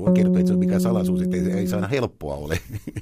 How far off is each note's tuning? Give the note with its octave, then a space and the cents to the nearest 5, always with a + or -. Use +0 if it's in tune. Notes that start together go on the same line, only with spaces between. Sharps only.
F#3 -30